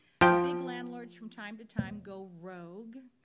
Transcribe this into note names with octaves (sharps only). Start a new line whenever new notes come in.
F3 G5